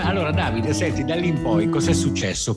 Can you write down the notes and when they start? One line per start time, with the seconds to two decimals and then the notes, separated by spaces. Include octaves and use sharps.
0.03 G2
0.33 G2
0.63 D#4
0.94 B3
1.23 E3
1.53 E3
1.82 F#2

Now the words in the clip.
Allora, Davide, senti, da lì in poi cos'è successo?